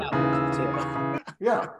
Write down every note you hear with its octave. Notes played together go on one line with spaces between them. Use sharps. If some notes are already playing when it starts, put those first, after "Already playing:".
D#2 C#3 E3 D#6
E6
D#6
C#6
C#3 E3 D#6